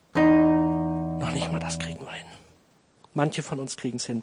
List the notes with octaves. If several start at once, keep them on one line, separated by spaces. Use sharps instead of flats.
E2 D#4